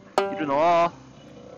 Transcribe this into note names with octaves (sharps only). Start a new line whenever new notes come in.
G3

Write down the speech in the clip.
いるのは、